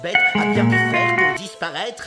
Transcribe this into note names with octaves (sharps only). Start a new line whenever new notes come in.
F#5
G#3
A#2
F#4
F4
F#4